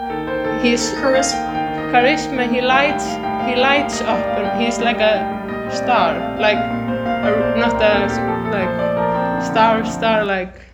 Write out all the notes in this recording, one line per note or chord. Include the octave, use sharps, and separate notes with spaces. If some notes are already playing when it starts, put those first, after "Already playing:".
Already playing: A#3 G5
D#3 A4
D#3 C5
D#3 A4
A#3
A#3 A4
A#3 D#5
A#3 F5
A#3 G5
D#3
G5
D#3
D#5
D#3
A#3 G5
A#3
A#3
D#3
G3 F5
A2 G5
A2 F5
A2 G5
A#3 F5
A#3 G5
A2 F5
A#3 D#5
A2 D5
A2 F5
G3 G5
A2 F5
G3 D#5
A2 G5
A2 G5
G3
A#2 D#5
C4
D5
A3
F5
C4
A3 F5
A#2 F5
A#2 F5
A#2
A#2 C5
A#2 F5
A#2 D5
A3 C5
A3 A#4
C4
A#2 A4
A#2 G4
F3 A4
A3 A4
F3 C5
A3 D5
F3 A#4
C4
D3
D3
A3
F3
F3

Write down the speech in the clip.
he's charisma. Charisma. He lights he lights up and he's like a star, like a not a like star star like.